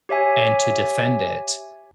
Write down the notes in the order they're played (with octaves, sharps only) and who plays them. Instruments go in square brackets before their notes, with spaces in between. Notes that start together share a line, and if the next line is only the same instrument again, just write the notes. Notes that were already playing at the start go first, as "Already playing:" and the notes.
[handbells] G4 C#5 E5 G#5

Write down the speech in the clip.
and to defend it